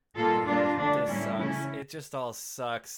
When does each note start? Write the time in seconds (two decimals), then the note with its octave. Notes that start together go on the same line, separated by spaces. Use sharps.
0.16 A#2 G3 A#3 F4 A4
0.46 A#2 G3 A#3 D4 F4
0.77 D3 A3 D4
1.08 A2 G3 A#3 C#4 E4
1.39 C#3 E3 A3 C#4 E4